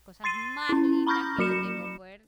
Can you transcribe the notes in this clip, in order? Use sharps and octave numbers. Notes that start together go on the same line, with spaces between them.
C6 A6 C7 D#7
C#4 E4
A#5 B5 C#6 F6 G6 A#6
F#3 F#4 C#7 E7